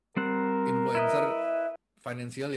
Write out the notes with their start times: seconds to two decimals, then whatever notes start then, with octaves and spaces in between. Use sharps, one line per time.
0.17 G3 C4 A#4 F#5
0.95 E4 B4 D#5 E5